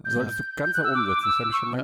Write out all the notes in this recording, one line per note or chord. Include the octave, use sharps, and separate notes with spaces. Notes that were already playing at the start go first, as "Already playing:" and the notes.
G6
G6
F#6
E6
D6
D6
E6
C#6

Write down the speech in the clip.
Also, Solltest du ganz nach oben setzen. Ich habe mich schon lange Ja.